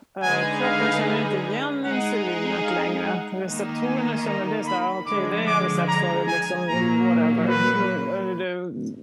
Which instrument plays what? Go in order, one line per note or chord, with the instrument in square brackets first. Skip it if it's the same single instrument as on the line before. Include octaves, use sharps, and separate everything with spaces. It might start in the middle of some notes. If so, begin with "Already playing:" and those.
[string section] D3 G#3 D#4 G#4 B4 [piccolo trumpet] G#5
[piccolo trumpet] F5
[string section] G#3 D#4 G#4 [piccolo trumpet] F#5
[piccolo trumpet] F5
F#5
[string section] D#3 A#3 D#4
[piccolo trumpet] G#5
A#5
B5
[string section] D3 F3 G#3 [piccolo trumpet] D6
[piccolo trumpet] D6
A#5
G#5
[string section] A#2 F#3 A#3 [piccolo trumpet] A#5
[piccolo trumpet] B4